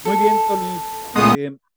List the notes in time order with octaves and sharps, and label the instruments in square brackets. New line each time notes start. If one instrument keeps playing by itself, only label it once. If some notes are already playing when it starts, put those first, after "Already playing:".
[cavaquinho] A4
[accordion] A#2 B3 D#6 [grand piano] G#3 A3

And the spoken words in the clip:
muy bien, Tony. Eh,